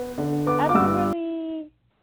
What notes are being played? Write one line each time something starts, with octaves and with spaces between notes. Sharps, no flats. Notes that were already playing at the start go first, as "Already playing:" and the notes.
Already playing: B3
D3
B3 D6
D6
G2 E6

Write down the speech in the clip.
I don't really